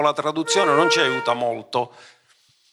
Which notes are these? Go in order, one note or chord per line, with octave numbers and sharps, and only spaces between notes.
A#4